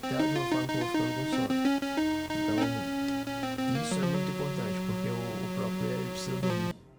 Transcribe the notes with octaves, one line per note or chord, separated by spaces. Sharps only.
C4
D#4
F4
D#4
D#4
F4
D#4
C4
C4
C#4
C#4
D#4
D#4
C4
C#4
C#4
C4
C4
A#3
F#3
F3
F#3
F#3
F3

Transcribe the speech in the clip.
tela de uma forma que eu vou ficando com sono. Então, isso é muito importante, porque o, o pro player ele precisa dormir.